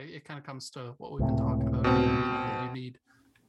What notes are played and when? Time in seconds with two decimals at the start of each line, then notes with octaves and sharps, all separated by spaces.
1.19 C#2 A2 C3
1.84 B2 C4